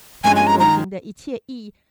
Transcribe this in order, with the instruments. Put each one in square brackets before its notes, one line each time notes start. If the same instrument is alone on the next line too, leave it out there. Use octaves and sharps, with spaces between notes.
[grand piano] G2 F3 G#3 C#4 [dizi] G#5
[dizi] G#5
A#5
[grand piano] D#3 G#3 [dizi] A#5